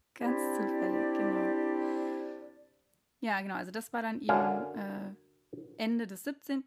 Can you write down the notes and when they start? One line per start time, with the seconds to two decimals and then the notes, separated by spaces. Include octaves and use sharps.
0.20 C4 D4 E4 G4 C5 D5
4.29 F#2 D3 F5 F#5 G#5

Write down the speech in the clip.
Ganz zufällig, genau. Ja, genau. Also das war dann eben äh, Ende des 17.